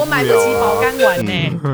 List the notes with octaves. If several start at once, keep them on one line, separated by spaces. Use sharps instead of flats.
G#4
A#4
C5